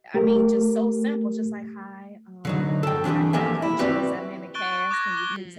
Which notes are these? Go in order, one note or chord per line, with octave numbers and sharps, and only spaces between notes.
A3 G4 A#4
D3 F#3 D#4
A4 G5
E3 D4 F4 G4 G#4
F3 A#3 G4 A4 E5 G#5
E4
C4 F#4 G4 B4 D5
C#6 F#6 A6 D7 G7
D6 F#6 G#6 A#6
G#6 G7